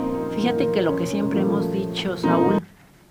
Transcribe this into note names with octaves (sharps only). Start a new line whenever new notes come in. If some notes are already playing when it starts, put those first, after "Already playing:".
Already playing: A#2 F3 A#3 C4 C#4 D#4 F4
A#2 F3 A#3
C#4
A#2 F3 A3
A#2 F3 A3 C4 D#4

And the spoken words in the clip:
fíjate que lo que siempre hemos dicho, Saúl,